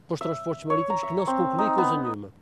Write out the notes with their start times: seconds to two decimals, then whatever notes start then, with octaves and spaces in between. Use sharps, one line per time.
0.21 E5
0.70 C#5
0.90 A#5
1.03 E5
1.27 C4
1.58 D#4
1.78 B3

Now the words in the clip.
para os transportes marítimos que não se conclui coisa nenhuma.